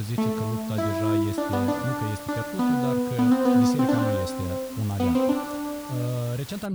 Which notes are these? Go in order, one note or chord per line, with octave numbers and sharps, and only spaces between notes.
A3
E4
D4
B3
D4
D4
B3
B3
C4
B3
C4
D4
C4
B3
C4
D4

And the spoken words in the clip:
zice că lupta deja este, nu că este pierdută, dar că biserica nu este un aliat. Uh, recent am